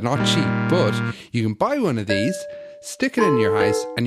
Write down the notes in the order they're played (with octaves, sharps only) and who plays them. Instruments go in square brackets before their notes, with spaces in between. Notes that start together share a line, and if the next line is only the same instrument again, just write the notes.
[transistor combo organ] A#2 [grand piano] G3 D#4
[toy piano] D5
[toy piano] D#4 C6 [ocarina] A4
[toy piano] D#4 B4 F#5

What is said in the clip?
not cheap, but you can buy one of these, stick it in your house, and